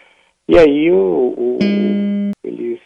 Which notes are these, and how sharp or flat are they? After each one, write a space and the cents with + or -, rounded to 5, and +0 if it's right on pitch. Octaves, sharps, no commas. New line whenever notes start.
G#3 -45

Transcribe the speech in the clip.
E aí o, o,